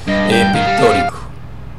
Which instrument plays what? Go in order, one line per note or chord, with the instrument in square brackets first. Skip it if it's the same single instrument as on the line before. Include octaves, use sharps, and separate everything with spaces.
[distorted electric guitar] G2 [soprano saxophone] D#5
[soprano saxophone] G5
[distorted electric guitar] D#3 [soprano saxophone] F5
[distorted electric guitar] G3
A3
G3